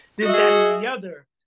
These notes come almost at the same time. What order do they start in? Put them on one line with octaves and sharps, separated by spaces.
F#4 D#5 E5 G#4